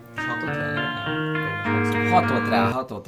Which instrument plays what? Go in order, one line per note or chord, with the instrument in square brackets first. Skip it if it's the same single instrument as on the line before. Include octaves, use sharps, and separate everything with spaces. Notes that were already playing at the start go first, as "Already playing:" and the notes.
Already playing: [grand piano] A#2
[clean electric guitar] D#4
D3
F4
D#3
F4
[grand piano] G#2 [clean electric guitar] A#3
[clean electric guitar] A#3
A#3
A#2